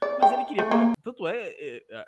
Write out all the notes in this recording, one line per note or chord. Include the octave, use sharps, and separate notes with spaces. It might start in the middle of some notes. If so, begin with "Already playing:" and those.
D5
G5
A3
A#3